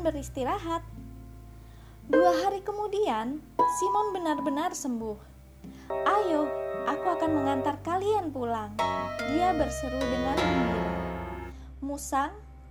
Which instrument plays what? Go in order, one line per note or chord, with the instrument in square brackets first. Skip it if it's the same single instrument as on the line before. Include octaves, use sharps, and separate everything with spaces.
[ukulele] C5
[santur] G#5 B5
[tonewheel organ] G4 C#5 D#5 E5 A#5
[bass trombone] F#2 [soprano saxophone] D#5 [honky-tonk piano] E5 [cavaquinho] G#5 A#5 C#6
[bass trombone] A#3 [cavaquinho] F5
[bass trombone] F2 [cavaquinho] B4 C#5
[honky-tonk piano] F#2 F3 [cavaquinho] E4 C#5 F5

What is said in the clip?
beristirahat. Dua hari kemudian, Simon benar-benar sembuh. Ayo, aku akan mengantar kalian pulang. Dia berseru dengan gembira. Musang,